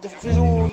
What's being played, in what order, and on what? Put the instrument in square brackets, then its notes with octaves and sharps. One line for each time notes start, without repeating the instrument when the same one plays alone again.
[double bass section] E2